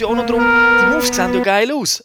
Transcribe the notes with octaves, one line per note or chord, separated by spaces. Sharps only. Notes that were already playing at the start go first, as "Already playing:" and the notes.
A#3
B3 A#4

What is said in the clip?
ja auch noch darum, die Moves sehen ja geil aus.